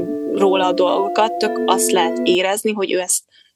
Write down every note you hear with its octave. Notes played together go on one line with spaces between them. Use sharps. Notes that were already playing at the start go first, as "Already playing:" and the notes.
Already playing: D4 A4 E5
D4 F4 C5 E5
F4 B4 F5
B3 F4 A4 E5
B3 F4 B4 E5